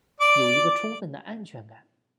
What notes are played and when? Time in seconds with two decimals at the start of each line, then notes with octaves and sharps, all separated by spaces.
0.20 D5 D6